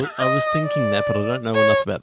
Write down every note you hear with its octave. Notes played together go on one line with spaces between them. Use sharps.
D#5
D5
C#5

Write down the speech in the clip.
was, I was thinking that, but I don't know enough about